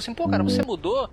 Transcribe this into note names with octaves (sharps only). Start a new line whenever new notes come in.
G2
B3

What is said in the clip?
assim, pô, cara, você mudou?